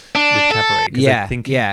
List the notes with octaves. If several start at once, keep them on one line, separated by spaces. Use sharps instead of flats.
D4
A4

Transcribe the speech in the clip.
with cabaret. Because Yeah, I think yeah.